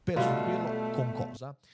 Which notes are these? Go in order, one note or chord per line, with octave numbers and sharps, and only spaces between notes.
B2 G3 A3 F4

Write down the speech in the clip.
Per sostituirlo con cosa?